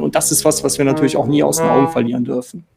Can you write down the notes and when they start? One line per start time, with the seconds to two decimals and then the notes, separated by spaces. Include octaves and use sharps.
0.13 C#2
0.86 D#3
1.18 A#1
1.54 E3